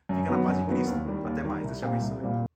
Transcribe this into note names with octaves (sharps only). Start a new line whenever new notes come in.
F#2
D#3 F#3 B3
F#2
D#3 F#3 B3
D#2
D#3 G3
D#2
D#3 G3
C2
A#2 G3 C4
C2
A#2 G3 C4